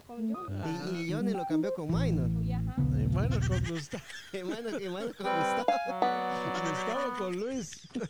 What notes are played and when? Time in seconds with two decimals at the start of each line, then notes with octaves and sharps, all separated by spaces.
0.17 A3
0.34 D#6
0.48 G2
0.63 A5
0.82 F3
0.95 C#7
1.09 D#3
1.21 G3
1.35 G5
1.50 D#4
1.63 C5
1.89 A1 E3
2.78 D#1 A#1 C#3 B3
5.25 G3 C4 B4 G5
5.68 F5 G#5
5.87 F#3
6.02 B3 D5
6.94 B3